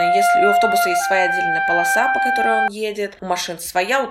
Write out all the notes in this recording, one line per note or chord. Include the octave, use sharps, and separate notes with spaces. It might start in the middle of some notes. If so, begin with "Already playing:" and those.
Already playing: F5
G5